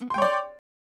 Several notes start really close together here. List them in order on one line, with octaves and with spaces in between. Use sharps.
C6 G5 C#5 D5